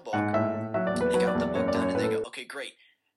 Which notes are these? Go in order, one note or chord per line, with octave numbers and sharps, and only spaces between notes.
G#2 F#5
A2 E5
A2
F#3 E5
D5
E2
B4
F#3 B4
D5
E2
D5
F#2 C#5
D5
F#2
C#5
A2 B4
A4